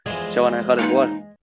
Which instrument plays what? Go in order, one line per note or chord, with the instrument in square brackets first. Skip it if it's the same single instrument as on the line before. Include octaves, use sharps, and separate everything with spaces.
[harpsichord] E2 E3 F3 [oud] G#3
[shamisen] A#3 F4 B4 [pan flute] D#4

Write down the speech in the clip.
ya van a dejar de jugar.